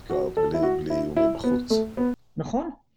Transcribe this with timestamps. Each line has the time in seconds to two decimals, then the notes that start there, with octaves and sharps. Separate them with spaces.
0.10 F#4
0.37 A4
0.54 E4
0.63 F#4
0.90 E4
1.17 E4
1.44 B3
1.70 A3
1.97 B3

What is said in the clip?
guard בלי, בלי איום מבחוץ. נכון,